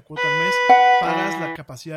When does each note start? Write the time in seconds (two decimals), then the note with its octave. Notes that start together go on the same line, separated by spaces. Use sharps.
0.17 B4
0.69 F#5
1.06 E3